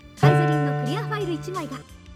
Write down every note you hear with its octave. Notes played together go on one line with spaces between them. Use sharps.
D3